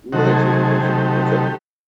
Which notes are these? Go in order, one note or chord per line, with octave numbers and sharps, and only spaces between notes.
C3 D#3 F#3 A3 F#4
A4
G#4
G#4
G#4
C3 D#3 F#3 A3 G4